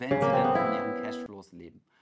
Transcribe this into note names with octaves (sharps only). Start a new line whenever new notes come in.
C#3
A#3
C4
B3
E4